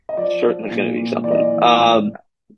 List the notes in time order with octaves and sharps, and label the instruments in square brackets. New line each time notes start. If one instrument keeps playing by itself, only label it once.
[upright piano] D#5
F3 D5
F3
A#2
A#2
E3 D5
D#5
D5
E3
A2